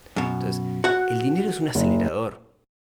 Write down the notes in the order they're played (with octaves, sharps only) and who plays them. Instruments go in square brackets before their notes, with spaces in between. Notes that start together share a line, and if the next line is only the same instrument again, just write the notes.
[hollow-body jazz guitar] F#2 B2
[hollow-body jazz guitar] F#4 F#5 [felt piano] F#6
[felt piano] F#1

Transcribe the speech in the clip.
Entonces, el dinero es un acelerador.